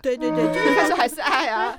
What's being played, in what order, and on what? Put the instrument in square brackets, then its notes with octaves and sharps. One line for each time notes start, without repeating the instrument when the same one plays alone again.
[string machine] E3 C#5 [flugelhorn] D#4
[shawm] A#4 [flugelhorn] B4 [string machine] D#5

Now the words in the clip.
对对对， 就是开始还是爱啊。